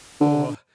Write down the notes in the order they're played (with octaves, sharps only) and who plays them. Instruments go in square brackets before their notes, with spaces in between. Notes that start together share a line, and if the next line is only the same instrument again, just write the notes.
[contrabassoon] D3